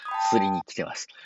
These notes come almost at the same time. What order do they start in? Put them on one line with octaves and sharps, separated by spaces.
G#6 D#6 B5 G5 A5